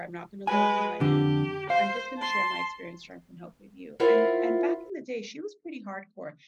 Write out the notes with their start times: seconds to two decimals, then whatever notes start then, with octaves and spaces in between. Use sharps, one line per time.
0.47 G#3 B4 G#5
1.00 F2 D3 G4
1.70 C5 F5
2.18 A5 C6
4.00 E4 F4 A#4 C5 E5 F#5